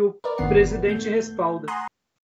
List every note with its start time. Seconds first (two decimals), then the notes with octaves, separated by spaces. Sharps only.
0.24 A#4 B4 D5
0.38 G1 A#2 D#3 B3 F#5 C7
0.88 A3 G6
1.68 F#5 G#5 A#5 C6 D#6 F#6